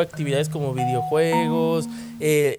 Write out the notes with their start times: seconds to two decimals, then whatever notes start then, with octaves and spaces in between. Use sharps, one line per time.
0.14 D#3
0.78 F#5
1.33 A#3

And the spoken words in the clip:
de actividades como videojuegos, eh,